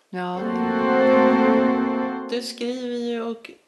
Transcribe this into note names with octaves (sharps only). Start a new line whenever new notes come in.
A3 A#3 C4 F#4 A4 C5